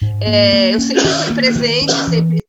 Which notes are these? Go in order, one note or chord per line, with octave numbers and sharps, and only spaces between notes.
G#2
A#3
A#3
C#4
D#3
A#3
D#3
C#4
E3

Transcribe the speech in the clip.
é, eu sempre fui presente, sempre